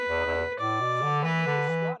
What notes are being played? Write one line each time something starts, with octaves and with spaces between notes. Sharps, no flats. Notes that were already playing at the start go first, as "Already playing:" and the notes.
Already playing: B4
E2
E2
A2 D5
B2
D3
E3 B4
D3
E3